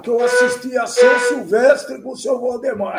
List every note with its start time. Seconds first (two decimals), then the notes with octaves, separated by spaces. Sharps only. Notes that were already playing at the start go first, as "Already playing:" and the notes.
0.20 B4
0.98 B4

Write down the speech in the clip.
Que eu assistia a São Silvestre com o seu Valdemar.